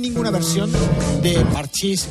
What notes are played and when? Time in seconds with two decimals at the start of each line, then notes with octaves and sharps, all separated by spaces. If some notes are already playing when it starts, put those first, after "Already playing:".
0.16 E3
0.74 F#1 D3 F3
1.35 A1 D2 G#2 B2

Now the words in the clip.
ninguna versión de Parchís